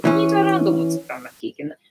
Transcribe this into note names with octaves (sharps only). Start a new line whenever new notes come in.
E3 C#4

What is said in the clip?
フニータランドも作らなきゃいけない。